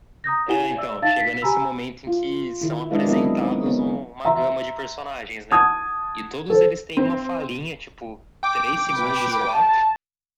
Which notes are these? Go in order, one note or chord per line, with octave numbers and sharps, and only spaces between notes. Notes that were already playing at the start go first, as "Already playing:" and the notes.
A#5 D#6 G6 A#6
E4 G4 F#5 G#5 G7
D5 E5 E6
D#4 E5 F5 A5 A6
B6
G4 G#5 A#5 B5 E6
F4
D#3 E4
G#3 D4 E4 B4 D#5 F5
F#3 B3 C4 E4 A#4 D#5
C4 D#4
B3 C#4
E5 A#5 C6
F#5 A5 D#6 G#6
A4 C5
C4
G5 D6
B4
A5